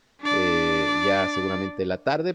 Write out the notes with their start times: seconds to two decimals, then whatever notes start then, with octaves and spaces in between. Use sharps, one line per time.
0.21 D4 D5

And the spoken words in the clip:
eh, ya seguramente la tarde,